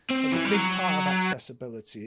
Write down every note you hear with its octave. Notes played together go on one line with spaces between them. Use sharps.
C4
E3
G3
F#3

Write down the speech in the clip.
that's a big part of accessibility.